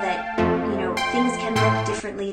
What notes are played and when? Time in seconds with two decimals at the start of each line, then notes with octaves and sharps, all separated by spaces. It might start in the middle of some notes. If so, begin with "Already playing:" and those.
Already playing: A3 F5 G5 A5
0.38 F2 F3 A3
0.97 G5 C6
1.56 A2 A3 G5 C6